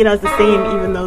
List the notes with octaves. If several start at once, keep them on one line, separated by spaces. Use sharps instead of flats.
D#4
C#4
A3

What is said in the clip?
it as the same even though